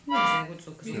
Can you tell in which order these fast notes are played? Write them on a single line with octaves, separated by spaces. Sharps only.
B5 F5 D6